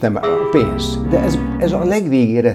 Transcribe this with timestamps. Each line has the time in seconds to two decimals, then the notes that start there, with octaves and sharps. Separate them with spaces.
0.23 E4 G4 G#4 E5 E6
0.57 C2 A#3 E6
1.05 B3 C#4
1.60 F#2 F#3 G3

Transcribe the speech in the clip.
nem a pénz, de ez, ez a legvégére